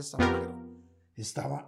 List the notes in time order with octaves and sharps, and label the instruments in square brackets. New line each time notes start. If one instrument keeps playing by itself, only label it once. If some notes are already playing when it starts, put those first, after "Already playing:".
[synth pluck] F2 B3 F4 G4 A#4